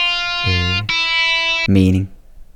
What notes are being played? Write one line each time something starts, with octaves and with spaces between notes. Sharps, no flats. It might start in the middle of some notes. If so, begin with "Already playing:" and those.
Already playing: F4
E4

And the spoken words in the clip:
øh, mening